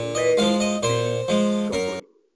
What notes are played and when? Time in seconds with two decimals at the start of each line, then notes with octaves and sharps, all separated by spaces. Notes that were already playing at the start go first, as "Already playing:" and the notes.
Already playing: A#2
0.15 D#5
0.37 F3 G#3 F5
0.60 D#5
0.83 A#2 C5
1.28 F3 G#3
1.73 F#2 A#4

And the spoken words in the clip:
may be complete.